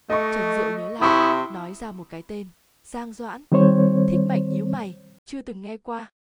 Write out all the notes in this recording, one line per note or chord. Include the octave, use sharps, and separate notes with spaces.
A3 D#5 C#6
C3 E4 C#6 D#6
D#3 G3 C4 C5 C#5